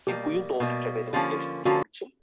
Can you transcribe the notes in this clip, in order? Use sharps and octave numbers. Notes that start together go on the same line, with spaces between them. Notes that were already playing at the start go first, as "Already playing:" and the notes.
B2 G3 A#3 G4
B2 G3 A#3
D3 F3 A#3 C#4 G4
D3 F3 A#3 C#4 F#4